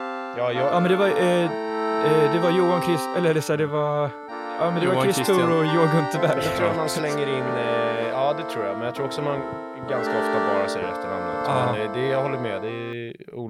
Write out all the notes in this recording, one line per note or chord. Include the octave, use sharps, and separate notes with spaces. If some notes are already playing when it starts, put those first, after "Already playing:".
Already playing: C4 G4 F5 A5
A#3 D4 F4 A4 F5 A5
G5 A#5
A3 E4 A4
C4 G4
D4 A4
A#3 D4 F4 A4 G5 A#5
D4 G4 A5 C6
G5 A#5
C4 F4 A4 C5 E5
A3 D4 G4 A#4 D5
A#3 E4 A4 C5
A#4
A4
A#4
C4 E4 A4
A3 D4 G4 D5
E5
A#4 D5
A#3 D4 A4 C5
A#3 E4 A4
C4 G4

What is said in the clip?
Ja, jag, ja men det var, eh, eh, det var Johan Chris, eller det, så här, det var, ja men det var Johan Chris. Tor och Johan Gunterberg. men det tror jag man slänger in, eh, ja det tror jag. Men jag tror också man ganska ofta bara säger efternamnet. Ja. Men eh, det, jag håller med, det är olika.